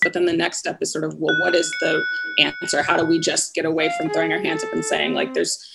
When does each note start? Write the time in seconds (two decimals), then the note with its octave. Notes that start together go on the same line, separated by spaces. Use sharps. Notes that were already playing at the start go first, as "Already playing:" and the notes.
0.02 B6
1.29 F#6
1.73 C#7
3.79 F5
4.08 G#4
4.46 A4
5.04 C4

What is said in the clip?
But then the next step is sort of, well, what is the answer? How do we just get away from throwing our hands up and saying, like, there's